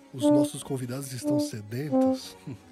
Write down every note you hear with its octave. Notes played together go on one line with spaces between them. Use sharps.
D4
D4
C4